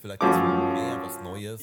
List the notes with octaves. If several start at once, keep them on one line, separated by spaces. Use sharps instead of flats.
F#2 F3 D6